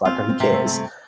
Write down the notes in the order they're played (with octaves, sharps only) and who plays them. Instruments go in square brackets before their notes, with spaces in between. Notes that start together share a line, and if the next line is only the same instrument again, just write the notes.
[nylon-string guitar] C4 [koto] F4
[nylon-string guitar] C4
[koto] C3
[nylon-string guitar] A3
A3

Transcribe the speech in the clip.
Like, who cares?